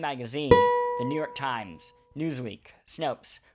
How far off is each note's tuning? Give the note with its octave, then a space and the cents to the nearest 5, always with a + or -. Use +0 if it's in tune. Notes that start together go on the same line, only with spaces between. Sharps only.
B4 -25